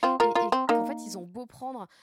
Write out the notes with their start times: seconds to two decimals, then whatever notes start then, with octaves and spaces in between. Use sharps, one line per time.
0.03 C4 F4
0.20 F4 A#4
0.35 F4 A#4
0.52 C4
0.69 A#3 D#4